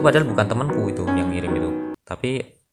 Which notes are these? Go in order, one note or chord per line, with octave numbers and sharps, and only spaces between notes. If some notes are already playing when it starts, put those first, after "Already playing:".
Already playing: D#3 F#3 B3
F#2
D#3 F#3 B3
F#2 C#4
D#3 F#3 B3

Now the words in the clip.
padahal bukan temanku itu yang ngirim itu tapi